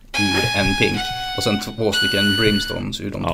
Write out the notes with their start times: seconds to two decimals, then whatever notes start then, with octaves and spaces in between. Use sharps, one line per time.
0.14 G#5
0.96 F#5
1.92 F#6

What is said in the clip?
ur en pink. Och sen två stycken brimstones ur de Ja.